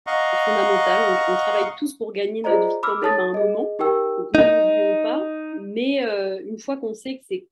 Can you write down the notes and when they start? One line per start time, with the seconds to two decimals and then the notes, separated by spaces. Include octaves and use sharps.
0.07 D#5 F5 F#5 A#5 C#6
2.44 F4 G#4 C5 D5 D#5 A#5
2.83 B5 D6 E6 F6
3.02 D#4 A4 C#5 A5 D#6 A6
3.34 G#4 D#5
3.79 D#4 G4 A#4 G5 E6
4.35 D#4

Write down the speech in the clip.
C'est fondamental. On, travaille tous pour gagner notre vie quand même à un moment. Donc, ne l'oublions pas. Mais euh, une fois qu'on sait que